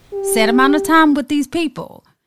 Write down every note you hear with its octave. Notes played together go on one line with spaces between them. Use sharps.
G4